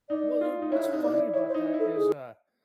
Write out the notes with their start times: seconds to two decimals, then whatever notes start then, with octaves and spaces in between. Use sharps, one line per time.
0.09 D#4 D5
0.41 F4
0.62 D#4
0.71 E4 C#5
0.93 D#4
1.03 D5
1.12 E4
1.33 E4 C#5
1.49 C5
1.54 D#4
1.74 E4
1.79 A4
1.95 D#4 G#4